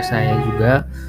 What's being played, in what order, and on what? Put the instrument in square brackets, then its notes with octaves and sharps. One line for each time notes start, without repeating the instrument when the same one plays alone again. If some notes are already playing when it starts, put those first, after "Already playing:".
Already playing: [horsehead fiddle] F#4
[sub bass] C#3
[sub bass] A#2 [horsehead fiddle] G#4
[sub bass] A#2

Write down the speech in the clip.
saya juga